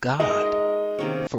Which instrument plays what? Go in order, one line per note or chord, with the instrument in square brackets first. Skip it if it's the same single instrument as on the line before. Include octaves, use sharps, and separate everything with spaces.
[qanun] G#3 D#4 A#4 [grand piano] D#5
[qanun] C3 D#3 A#3 C#4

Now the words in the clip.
God for